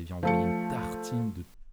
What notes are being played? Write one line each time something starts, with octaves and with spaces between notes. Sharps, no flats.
F3 A3 C#7